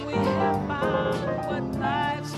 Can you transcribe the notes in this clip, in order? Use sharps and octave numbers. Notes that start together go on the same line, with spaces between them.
G#1 G2 G3 A#4
C5
G4 A#4
F2 D#3 G#3 G#4 C5
G#4 C5
G#4 C5
C#5
C5 D#5
D#5 G5
C#2 C3 F3 G#3
F5 G#5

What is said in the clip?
we have found what life's